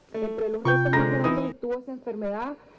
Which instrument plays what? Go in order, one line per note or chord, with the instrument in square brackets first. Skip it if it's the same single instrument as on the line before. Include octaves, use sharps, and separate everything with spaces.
[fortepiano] A3
[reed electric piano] C3 [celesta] F4 G6 [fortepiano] G5 C#6
[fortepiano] D3 G#3 C4 [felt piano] A#5 A#6
[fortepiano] E3 D#4 [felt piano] D#6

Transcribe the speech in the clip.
entre los retos más grandes estuvo esa enfermedad